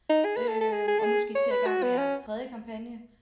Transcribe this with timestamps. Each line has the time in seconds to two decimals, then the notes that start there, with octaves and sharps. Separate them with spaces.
0.10 D#4
0.25 G#4
0.36 B4
0.48 A4
0.61 A4
0.72 G#4
0.88 G#4
0.99 A4
1.04 G#4
1.35 C#5
1.51 B4
1.66 F#4
1.83 B3
1.98 C#4